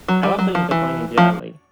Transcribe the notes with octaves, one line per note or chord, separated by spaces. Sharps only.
F#3
G3
F#3
F3
E3
F3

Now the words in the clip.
Ela brinca com a gente já, ela aí.